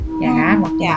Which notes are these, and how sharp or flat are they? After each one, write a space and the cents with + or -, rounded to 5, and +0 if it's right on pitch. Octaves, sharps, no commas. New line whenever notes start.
D#4 +40